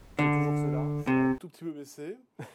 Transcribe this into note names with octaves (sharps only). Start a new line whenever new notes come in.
D3
C3